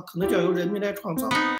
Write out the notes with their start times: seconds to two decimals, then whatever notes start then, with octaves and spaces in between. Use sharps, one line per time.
0.22 E4 F4 G4
1.16 C4
1.31 B3 D#4